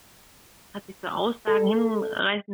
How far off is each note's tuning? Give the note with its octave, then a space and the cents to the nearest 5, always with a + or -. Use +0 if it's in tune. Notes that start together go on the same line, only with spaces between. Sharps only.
A4 +0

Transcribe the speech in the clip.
Hat sich zu Aussagen hinreißen